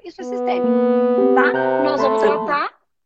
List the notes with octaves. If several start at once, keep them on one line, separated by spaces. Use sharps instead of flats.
B3
A#3
C4 G4
C3 A#5 F#6 G6
A3 A5 B5 C6